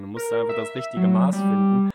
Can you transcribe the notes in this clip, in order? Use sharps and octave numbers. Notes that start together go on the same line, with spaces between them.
A#4
E5
F#3
G3